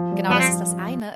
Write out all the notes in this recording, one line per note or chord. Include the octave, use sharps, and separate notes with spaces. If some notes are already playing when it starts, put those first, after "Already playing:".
Already playing: F3
G3
F3 B3
C4